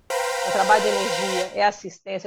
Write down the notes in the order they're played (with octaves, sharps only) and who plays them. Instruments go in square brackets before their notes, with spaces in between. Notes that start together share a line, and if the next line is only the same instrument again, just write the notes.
[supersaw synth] B4 C5 F5 G5 A#5 B5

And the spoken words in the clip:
É o trabalho de energia, é assistência.